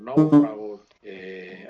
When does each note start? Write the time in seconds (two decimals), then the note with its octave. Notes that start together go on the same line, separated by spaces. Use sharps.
0.17 D#3
0.32 D3